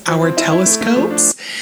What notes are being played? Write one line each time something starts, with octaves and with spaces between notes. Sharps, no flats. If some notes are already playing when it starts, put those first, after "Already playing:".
F3
C4
E4
E4
A3
A3
F3
D4